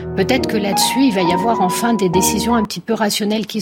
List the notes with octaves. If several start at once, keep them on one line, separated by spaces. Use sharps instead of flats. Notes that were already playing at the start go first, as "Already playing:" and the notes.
Already playing: E2 B2 F#3 E4
A#1 A#2 A#3 D#4
G#5
A#5
B5
A#1 A#2 F#3 A#3 C#4 A#5
B5
B5
B5
D#2 D#3 A#3 A#5
B5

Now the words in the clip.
Peut-être que là-dessus, il va y avoir enfin des décisions un petit peu rationnelles qui